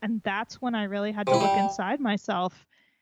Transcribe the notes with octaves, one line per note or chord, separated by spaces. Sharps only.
C3
E4
G3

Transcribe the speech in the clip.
And that's when I really had to look inside myself